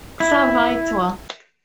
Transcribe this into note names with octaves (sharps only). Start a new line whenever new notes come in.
E4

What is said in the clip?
Ça va et toi?